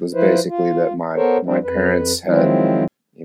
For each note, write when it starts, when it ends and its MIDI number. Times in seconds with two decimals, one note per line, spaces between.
0.15 0.40 53
0.15 0.40 64
0.15 0.40 71
0.15 0.40 72
0.49 0.93 65
1.16 1.38 59
1.16 1.38 69
1.16 1.38 70
1.16 1.38 72
1.16 1.38 73
1.46 1.58 53
1.46 1.58 55
1.46 1.58 60
1.46 1.58 62
1.64 2.12 41
1.64 2.12 71
2.26 2.84 51
2.26 2.84 53
2.26 2.84 54
2.26 2.84 56
2.26 2.84 60
2.26 2.84 64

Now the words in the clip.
was basically that my my parents had you